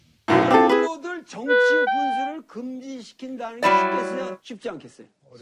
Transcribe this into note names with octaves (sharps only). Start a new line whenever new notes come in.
B1 F#2 A2
C4 D4 F4 A4
G#4 B4
B4
G5
F#3 G3 E4 D5